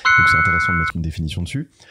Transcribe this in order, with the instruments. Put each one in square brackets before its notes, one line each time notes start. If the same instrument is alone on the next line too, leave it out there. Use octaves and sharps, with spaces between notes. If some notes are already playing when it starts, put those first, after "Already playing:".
[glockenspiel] C6 E6 F#6 C7 C#7